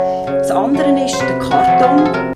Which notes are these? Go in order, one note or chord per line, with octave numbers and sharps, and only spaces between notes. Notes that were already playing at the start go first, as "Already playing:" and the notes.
Already playing: C#3 F#3 A3
C#3
F#3 A3
C5
C3 B4
F#4
F3 A3
F4
G#4
A4
C3 A#4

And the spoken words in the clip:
Das andere ist der Karton.